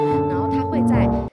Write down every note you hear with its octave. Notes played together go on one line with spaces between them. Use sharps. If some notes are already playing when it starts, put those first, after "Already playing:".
Already playing: D3 A4
F#2
F#2
F#2
A#2
C2